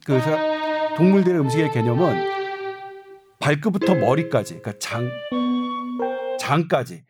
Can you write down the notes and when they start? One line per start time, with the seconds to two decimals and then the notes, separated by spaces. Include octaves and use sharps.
0.12 D#4
1.43 A4
1.96 G4
3.81 E4 G#4 C5
4.91 D5
5.32 B3 C#6
5.99 A#4 C5 G5